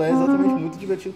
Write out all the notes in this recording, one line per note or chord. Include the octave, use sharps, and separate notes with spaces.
C4
C#4
C#4
C4